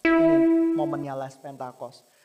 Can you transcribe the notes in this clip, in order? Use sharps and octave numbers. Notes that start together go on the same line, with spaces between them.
E4